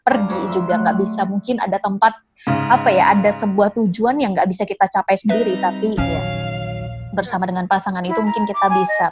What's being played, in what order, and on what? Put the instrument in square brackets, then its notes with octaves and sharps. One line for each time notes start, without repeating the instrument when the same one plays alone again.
[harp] G2 D4 F5 A#5
F2 F#3 G#3
E5 C6 E6
A3 F#6
[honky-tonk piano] G#2 C#3
[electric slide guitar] G3 C4 [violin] D#4 [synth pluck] B4 E5
[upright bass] A#1 D#2 [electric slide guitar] D#3 F#3 C#5 [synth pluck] F3 C#4 [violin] F5
[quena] E4
A#5
D6
G#5
D#5